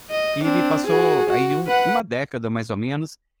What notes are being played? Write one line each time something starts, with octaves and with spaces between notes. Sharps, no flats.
D#5
C4 D4
F#4 G#4
F#4
B4 F#5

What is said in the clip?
E ele passou aí um, uma década, mais ou menos,